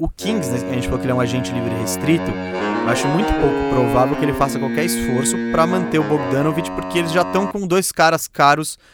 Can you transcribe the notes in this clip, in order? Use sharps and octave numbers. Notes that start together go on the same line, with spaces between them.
F#2
F#2
G#2
A#2
C3
F#3
D#3
C#3
C3
A#2
F#2
G#2
G#2
F#2
F#2